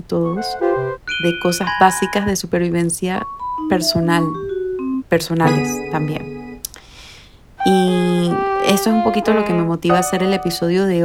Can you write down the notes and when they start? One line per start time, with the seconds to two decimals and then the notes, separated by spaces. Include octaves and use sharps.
0.24 D2 B3 C#6
0.36 A3 C5 F#5
0.61 F4 G4 B4 C5
0.76 C3
1.08 F#6 D7 D#7 G7
1.67 G#5 B5 C6 G#6 A#6
3.16 C#6
3.40 B5
3.58 D#4
3.81 E5
4.03 D4
4.18 C#6
4.34 G4
4.49 F#4
4.79 C4
5.44 D3 B3 G#4 B6 D#7
7.59 G5
7.90 G#4
8.28 G4
8.89 F4
9.25 G#3
9.89 D5 F#5 D#6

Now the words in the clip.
y todos, de cosas básicas de supervivencia personal, personales también. Y eso es un poquito lo que me motiva a hacer el episodio de